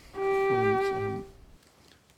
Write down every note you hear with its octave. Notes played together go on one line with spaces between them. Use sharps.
G4